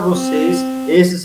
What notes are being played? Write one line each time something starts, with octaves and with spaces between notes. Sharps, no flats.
C4